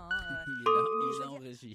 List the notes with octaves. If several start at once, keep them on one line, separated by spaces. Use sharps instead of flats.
F#6
A4 C6 D6 D#6